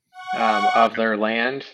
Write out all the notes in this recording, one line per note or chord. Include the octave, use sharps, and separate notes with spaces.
F#5 C#6